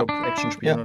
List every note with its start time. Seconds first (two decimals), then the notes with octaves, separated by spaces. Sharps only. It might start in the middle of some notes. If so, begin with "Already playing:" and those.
0.09 D4
0.23 E4
0.38 D4